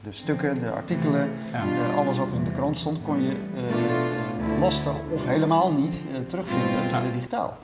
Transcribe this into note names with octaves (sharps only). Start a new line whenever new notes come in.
D3 F3 C4
C3 E3 A3
B2 G3 D4 F4
E2 C3 E3 G3
A2 E3 G3 B3
B2 A3 D4 F4
D2 D3 A3 E4
C3 G3 D4 F4
D3 F3 C4
B2 G3 C4 F4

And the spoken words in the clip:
De stukken, de artikelen, Ja. uh, alles wat er in de krant stond... kon je lastig of helemaal niet terugvinden digitaal.